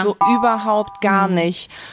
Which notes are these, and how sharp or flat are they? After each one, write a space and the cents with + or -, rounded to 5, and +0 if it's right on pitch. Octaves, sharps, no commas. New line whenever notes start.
G5 +20 B5 +0 D6 +25